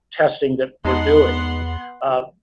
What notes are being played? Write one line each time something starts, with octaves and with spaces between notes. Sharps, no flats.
E2 G#3 B3 D#4 F#5 A5 C6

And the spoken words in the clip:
testing that we're doing. Uh,